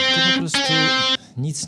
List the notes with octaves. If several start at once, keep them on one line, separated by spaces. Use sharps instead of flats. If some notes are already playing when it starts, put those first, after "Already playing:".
Already playing: C4
C#4
C4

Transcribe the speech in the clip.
to po prostu nic